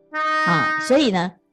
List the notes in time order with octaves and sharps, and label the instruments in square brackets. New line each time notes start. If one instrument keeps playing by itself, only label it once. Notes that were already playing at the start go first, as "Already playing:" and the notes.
[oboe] D#4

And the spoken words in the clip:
啊！所以呢，